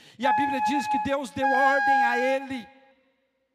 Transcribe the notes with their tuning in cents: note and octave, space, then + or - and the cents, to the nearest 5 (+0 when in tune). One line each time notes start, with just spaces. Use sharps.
G#5 +30
G#5 -25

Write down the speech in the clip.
E a Bíblia diz que Deus deu ordem a ele,